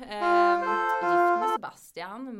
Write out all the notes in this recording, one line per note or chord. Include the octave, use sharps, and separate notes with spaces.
F4
A4 C5
F4
A4